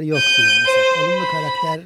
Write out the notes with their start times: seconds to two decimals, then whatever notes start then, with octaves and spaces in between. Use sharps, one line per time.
0.14 G6 D#7
0.66 C5
1.15 B5